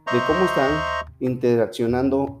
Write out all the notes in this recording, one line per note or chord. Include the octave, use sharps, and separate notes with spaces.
C5 D#5 E5 A#5 C6 C#6